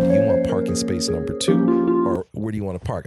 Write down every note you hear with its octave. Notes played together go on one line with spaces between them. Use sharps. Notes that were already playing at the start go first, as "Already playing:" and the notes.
Already playing: F3 A#3 C#4 C5
C#5
C5
A#4
G#4
G#4
F3 A#3 C#4 G4
F4
F4